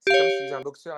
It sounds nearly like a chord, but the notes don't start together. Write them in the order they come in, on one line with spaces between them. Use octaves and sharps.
G4 F5 C#5